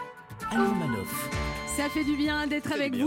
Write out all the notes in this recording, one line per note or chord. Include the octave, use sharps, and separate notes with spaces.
A#3 G4 C6 D6